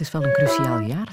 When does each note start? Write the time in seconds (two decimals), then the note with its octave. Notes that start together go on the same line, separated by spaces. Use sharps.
0.20 C#5
0.46 E4
0.68 E4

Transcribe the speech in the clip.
is wel een cruciaal jaar,